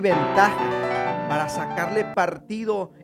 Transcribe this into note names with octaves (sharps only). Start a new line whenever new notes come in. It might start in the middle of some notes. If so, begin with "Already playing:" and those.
C2 C3 F#3 C4 E4 A5
B5
B2 F#3 B3 A5
D5
E5
F#5
G5
B2 G3 D4 A5
A5
D2 D3 A3 A5
G5
E5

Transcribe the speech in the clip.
ventaja para sacarle partido